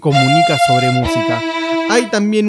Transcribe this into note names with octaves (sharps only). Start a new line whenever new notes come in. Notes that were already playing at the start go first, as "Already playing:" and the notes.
F5
E4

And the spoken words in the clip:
comunica sobre música. Hay también